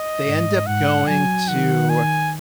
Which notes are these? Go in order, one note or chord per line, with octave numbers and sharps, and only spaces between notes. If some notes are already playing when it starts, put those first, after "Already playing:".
Already playing: D#5
G#2
G#2 F#5
F#3 G#5
D#3 F#5
G#5